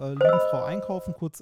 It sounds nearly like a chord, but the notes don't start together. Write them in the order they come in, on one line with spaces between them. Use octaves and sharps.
D#6 C5 D#5 E6 B5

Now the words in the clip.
äh, lieben Frau einkaufen, kurz